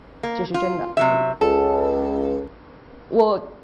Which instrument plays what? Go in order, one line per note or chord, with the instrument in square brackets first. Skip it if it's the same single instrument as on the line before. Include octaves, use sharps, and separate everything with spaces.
[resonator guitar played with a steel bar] A#3
F4
C3 F#3 E5
[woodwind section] C#2 [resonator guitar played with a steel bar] A4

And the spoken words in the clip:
这是真的。嗯，我